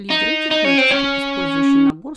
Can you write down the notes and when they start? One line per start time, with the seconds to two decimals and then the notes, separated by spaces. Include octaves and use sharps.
0.10 D#4
0.51 D#4
0.64 C#4
0.78 C4
0.91 C#4